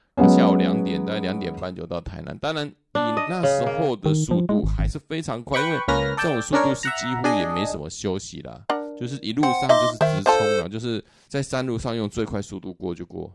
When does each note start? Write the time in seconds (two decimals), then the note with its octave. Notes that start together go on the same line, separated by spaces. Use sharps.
0.17 F#3 G#3 B3 C#4
2.95 D4
3.17 D#5
3.43 C#3
3.67 A#3
4.05 D#3
4.31 F3
4.49 G#3
4.64 G#1
4.79 G#1
5.54 B4 G5 B5 C#6
5.88 C#2 A#3 C#4 B4 F6 A#6
6.17 A4 D5 G5 A5
6.53 C#4 D4 A#4 C#5
6.83 E5 F#5 A#5
7.24 D4 G#4 D#5
8.69 D4 A#4 F#5
9.43 C4 F#5
9.69 D#4 D#5 E5 C6 D6
10.01 D#3 C5 E5
10.26 D3 F4 A4 C5 A5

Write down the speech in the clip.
到下午两点，大概两点半就到台南。当然，以那时候的速度还是非常快，因为这种速度是几乎也没什么休息啦。就是一路上就是直冲了，就是在山路上用最快速度过就过。